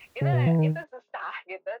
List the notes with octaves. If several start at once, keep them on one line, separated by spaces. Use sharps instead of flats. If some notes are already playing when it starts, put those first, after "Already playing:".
C#3
B2
E3
D#3